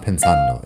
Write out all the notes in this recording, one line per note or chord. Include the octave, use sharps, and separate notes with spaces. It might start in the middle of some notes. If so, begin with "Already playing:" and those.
F5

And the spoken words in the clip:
pensando